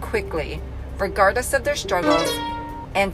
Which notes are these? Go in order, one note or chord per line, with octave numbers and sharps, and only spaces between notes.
D4
E5
C#5
A#4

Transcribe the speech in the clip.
quickly, regardless of their struggles, and